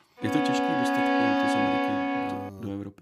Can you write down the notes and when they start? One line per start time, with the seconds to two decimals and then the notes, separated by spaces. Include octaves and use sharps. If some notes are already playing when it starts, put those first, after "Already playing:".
0.21 B3 C#4